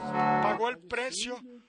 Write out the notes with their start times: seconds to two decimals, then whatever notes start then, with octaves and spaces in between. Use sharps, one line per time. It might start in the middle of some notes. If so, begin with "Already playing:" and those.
Already playing: D2 D3 F#3
0.13 F#4 A4
0.39 A2 E3